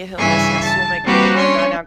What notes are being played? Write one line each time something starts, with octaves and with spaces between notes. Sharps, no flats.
G2 C#3 E3 E5 G#5 C#6
A5
G3 A#3 C4 F#4 G4 B4
C#4 D4 C#5 C6